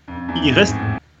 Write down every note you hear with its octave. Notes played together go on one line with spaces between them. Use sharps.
F2
E2
G#2
A2